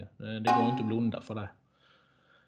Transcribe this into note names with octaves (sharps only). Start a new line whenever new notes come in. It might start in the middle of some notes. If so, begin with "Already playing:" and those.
C4 F#4 G#5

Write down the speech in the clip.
Eh, det går inte att blunda för det.